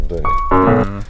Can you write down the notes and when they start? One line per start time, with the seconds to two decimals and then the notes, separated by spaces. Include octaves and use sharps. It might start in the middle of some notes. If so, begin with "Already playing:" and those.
0.25 C#6
0.51 F#2
0.67 B1